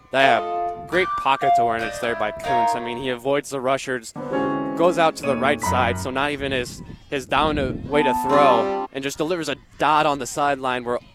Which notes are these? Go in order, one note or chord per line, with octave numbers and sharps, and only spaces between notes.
F4 A4 D#5
D6 F#6 G6
F5
D4 D#5 G6
E4
D#4 F4 A#4 C#5
D3 B3 C4
E3 G#3 C4 C#4 F#4
F1 A#2 C#5 D#7
F#2 A#5 B5 B6
B3 A5
G3 C4 D4 F4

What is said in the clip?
Yeah, great pocket awareness there by Kuntz. I mean, he avoids the rushers, goes out to the right side, so not even his his down to, way to throw, and just delivers a dot on the sideline where